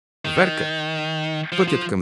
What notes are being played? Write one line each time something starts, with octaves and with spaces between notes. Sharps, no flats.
D#3
F3
F3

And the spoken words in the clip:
Верка. Пътят към